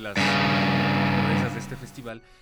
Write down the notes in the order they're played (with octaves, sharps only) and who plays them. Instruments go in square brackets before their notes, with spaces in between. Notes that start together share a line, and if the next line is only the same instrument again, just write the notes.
[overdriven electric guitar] G2 C#3